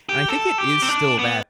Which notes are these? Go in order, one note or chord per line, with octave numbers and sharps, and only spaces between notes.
G4
A4
G4
C4
D4
B3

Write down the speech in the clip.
and I think it is still that.